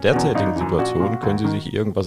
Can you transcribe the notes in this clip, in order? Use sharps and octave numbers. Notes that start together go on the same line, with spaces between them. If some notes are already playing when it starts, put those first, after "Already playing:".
Already playing: C#4
E2 B2
G#1 D#4
F#2 E3
A#1 F#4
A#2
D#2
D#3